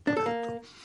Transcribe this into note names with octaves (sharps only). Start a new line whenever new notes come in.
D4
A4
A#3